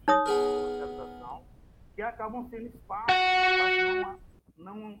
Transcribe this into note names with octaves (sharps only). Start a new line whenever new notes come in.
D#4 C#5 D#6
B3 G#4 A#4
F#4 F#5